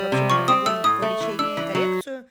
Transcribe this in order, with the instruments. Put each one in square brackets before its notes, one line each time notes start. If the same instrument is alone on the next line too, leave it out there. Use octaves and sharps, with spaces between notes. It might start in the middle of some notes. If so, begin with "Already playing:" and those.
Already playing: [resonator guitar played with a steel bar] G3
C3
[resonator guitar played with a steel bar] F3 [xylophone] C#6
[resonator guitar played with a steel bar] C4 [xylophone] D#6
[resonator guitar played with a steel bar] A3 [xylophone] E6
[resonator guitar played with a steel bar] A2 [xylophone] D#6
[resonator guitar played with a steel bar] A3
E3
[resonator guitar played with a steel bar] D4 [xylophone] E6
[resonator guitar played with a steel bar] E3
F#3